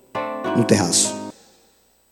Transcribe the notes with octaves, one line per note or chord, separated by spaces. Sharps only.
A3 C4 D4 A4
G#2 E4 F#4
D#4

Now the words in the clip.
no terraço.